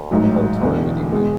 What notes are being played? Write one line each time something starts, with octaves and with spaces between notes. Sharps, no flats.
A1 G#2 F#3
E1 E2 D3
B2 G#3